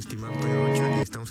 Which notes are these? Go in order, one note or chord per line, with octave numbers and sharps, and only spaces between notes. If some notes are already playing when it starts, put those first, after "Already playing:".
C#3 E3 A#3 D#4